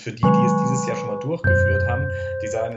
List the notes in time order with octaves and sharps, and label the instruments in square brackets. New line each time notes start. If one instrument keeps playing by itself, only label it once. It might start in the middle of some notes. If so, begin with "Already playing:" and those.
[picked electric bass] D#3 F#3 G#3 [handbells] B4 G#5 C#6
[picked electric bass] E1 F#2 [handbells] C5 G6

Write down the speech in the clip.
für die, die es dieses Jahr schon mal durchgeführt haben, die sagen,